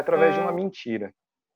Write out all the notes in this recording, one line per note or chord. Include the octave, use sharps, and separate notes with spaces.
G3